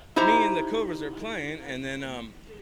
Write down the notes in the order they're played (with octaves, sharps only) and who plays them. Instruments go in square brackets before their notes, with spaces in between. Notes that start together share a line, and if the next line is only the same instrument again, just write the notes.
[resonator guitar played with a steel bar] D#4 E4 G4 C5 A#5